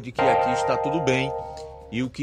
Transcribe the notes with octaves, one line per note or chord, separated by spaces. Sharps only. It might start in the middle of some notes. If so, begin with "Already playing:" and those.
A#4 C5 D#5 F5 G5 A5